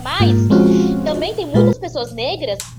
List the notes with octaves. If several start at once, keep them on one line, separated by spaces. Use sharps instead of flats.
G#2 A#3 F4
F3 G#3 C4 C#4 F4 F#4
A#2 G#3 F4 B4